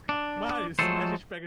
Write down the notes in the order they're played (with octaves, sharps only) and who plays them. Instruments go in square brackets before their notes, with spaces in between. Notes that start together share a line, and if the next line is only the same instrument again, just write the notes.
[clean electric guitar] D4
F3 F#3 G#3 A3 A4 C5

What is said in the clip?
cara. Mas a gente pega